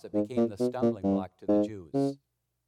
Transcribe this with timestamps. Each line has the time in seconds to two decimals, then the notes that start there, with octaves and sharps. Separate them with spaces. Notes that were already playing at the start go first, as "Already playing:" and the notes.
0.14 G#2
0.37 A#2
0.60 B2
0.82 A#2
1.04 G2
1.48 G#2
1.94 C#3